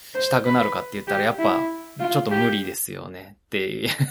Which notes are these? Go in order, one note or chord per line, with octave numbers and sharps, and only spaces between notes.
C5
B4
G4
E4
F4
G4